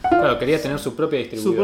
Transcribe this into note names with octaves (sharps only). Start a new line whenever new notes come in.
F#5
F4
D5